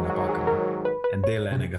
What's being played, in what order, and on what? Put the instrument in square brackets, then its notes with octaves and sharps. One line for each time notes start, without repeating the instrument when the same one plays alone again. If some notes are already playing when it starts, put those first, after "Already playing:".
Already playing: [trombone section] G#2 D#3 F#3
[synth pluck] F#4
G#4
A#4
B4
B4
C#5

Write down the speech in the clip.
napakami. En del enega